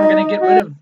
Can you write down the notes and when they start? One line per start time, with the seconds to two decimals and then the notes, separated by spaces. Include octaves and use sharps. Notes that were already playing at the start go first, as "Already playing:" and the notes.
Already playing: D#4
0.40 F#4